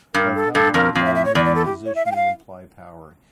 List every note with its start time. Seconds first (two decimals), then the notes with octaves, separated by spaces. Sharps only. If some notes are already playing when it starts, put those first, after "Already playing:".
0.14 G2 A#4
0.35 A4
0.54 G2 A4
0.74 F2 A#4
0.95 F2 F5
1.05 E5
1.15 E5
1.25 C#5
1.35 E2 D5
1.45 D5
1.55 A4
1.65 G4
1.85 C#5
1.95 E5
2.06 F5
2.12 G5
2.16 F5